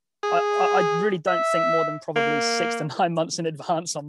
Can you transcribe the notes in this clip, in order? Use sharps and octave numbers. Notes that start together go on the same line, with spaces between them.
G#4
E5
A#3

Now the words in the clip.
I I really don't think more than probably six to nine months in advance on